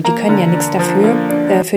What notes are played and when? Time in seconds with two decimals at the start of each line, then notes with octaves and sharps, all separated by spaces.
0.05 A#3 A#5
0.29 D3
0.54 D4
0.79 F3
1.04 A#3
1.29 D4